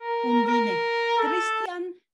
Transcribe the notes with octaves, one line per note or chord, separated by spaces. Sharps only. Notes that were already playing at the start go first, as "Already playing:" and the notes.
Already playing: A#4
A#4
A4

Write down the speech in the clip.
Undine. Christian